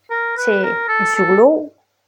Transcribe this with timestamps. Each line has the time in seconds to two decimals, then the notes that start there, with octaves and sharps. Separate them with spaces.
0.10 A#4
0.37 B4
0.63 A#4
0.89 A4
1.15 A4